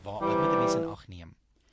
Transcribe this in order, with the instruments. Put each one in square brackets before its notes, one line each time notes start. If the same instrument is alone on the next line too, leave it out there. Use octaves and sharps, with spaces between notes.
[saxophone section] C3 G3 [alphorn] E3